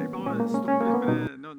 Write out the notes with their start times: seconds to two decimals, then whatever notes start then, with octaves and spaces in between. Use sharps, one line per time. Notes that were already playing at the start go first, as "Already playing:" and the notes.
Already playing: E3 G3 A#3 B3 C#4
0.26 A#2 G#3 C#4
0.40 A#3
0.54 C#4
0.68 C#4
0.81 A#3
0.94 B3
1.08 B2 G3 D#4